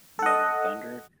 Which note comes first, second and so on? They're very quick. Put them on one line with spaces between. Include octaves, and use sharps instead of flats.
A4 F#5 D#5